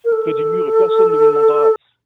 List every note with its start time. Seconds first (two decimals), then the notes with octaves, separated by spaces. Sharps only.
0.05 A#4
0.12 A4